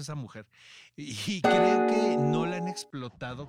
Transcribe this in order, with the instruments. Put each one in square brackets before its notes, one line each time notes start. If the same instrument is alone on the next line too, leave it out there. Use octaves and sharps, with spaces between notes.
[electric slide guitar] A#3 F#4 [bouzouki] D4 G#4 F#5